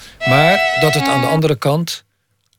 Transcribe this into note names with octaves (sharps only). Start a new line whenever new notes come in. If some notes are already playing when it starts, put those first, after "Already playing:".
E5 F#5
C#4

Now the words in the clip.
Maar dat het aan de andere kant